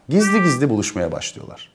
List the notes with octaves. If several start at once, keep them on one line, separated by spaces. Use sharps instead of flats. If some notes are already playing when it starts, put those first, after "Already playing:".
G4